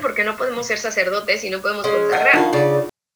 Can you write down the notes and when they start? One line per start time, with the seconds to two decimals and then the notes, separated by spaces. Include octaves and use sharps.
1.84 G#3 C#4
2.12 D#4 A4 A#4 F#5
2.33 D#3 D4 D#4 F4 F#4 F5
2.53 C#3 D5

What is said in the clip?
porque no podemos ser sacerdotes y no podemos consagrar.